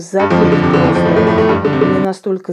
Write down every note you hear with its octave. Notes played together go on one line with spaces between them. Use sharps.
G2 G3
F2 F3
D3
D3
C3
D3
E2 E3
F2 F3
A2 A3
A2 A3
A2 A3
A2 A3
G2 G3
D3
C3
D3